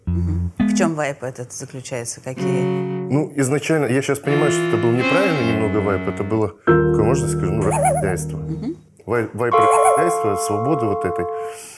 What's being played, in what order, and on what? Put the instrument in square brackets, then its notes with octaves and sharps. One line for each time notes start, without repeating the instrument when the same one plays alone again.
[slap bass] F2
G#3 B3
[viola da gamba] C#3 F#3
E3 F4
C4 C#4 C5
F#2
[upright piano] D#1 F4 A#4 E6 G6
[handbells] A4 F5 C6 C#6